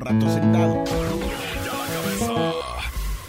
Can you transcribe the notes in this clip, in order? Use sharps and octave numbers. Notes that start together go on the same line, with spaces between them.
A2
E3
A2
E3
C#4
E3
G3
C#4
E3
C#4
C#4
E3
G3
A#3
E3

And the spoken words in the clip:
rato sentado. Ya la cabeza.